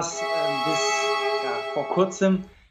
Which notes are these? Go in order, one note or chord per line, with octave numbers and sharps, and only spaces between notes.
G#4 E5 C#6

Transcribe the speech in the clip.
es äh, bis ja, vor kurzem